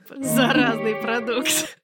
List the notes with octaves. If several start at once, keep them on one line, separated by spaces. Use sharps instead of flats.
D#3 A#3 C4 D#4
G4 C#5
D#4 F4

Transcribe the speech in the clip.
За разный продукт.